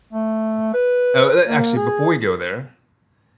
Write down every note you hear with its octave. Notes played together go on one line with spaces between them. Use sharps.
A3
B4
A#3
G#4